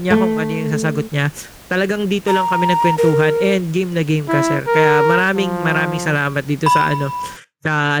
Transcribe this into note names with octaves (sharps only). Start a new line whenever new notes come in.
A3
A#5
A#4
E4
A#4
F3
B5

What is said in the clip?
niya kung ano yung sasagot niya. Talagang dito lang kami nagkwentuhan and game na game ka, sir. Kaya maraming maraming salamat dito sa ano sa